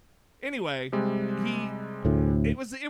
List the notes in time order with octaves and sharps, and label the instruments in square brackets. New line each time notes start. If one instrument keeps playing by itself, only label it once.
[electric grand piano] C3 G3 G#3
[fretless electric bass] D2 A2